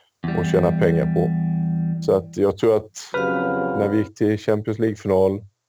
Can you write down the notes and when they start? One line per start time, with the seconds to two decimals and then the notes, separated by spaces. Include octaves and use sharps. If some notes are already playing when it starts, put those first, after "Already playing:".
0.24 E2 G3
3.14 F2 C#3 F#3 G4 B4 F5 B5 F6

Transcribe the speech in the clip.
och tjäna pengar på. Så att jag tror att när vi gick till Champions League-final